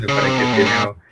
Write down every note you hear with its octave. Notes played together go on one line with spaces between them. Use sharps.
C#3
C3
B2
A2
A#2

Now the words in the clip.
Me parece que tiene